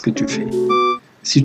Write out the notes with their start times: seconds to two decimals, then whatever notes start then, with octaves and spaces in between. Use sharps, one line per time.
0.16 C#4
0.30 C3 A3
0.52 F#4
0.70 B3 D6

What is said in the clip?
que tu fais? Si